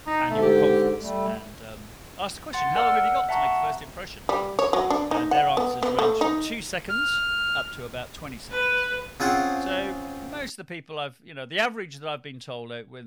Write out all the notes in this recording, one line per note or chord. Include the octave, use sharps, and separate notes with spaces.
D#4
G#2 D3 A3
G4
G3 A3
F#5 C6 A6
A#4 D5 F#5 E6 F6
E5 F#5 A5 A#5 C#6
G3
C#5
F#3
D4
D#4
F#5
B3
B3
A3
D#4
F6
B4
C#3 C4 F4 G#4 C5 F#5